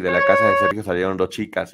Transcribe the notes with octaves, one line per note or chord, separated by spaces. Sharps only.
C#5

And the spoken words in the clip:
de la casa de Sergio salieron dos chicas.